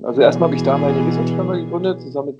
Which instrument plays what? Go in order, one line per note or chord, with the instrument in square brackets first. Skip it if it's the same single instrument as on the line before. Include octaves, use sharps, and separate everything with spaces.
[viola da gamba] B2 E3 G#4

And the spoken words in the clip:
Also erstmal habe ich da meine Research-Firma gegründet, zusammen mit